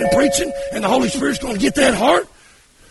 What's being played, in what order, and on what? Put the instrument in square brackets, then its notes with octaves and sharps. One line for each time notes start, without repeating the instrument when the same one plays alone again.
[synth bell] C#5 F5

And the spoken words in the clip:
and preaching, and the Holy Spirit's going to get that heart